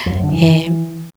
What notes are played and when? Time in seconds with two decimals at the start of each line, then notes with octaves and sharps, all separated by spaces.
0.06 F2
0.15 F#2
0.23 D3
0.32 E3